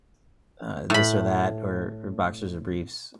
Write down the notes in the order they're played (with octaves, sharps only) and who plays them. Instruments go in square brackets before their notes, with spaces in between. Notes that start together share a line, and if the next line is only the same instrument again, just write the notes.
[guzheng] A2 B5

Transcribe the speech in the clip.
uh, this or that or, or boxers or briefs.